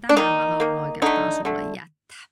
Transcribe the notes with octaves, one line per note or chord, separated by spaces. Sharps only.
D4
D#3 A#3 D#4
D#3 A#3
D3 A3 D#4
D3 A3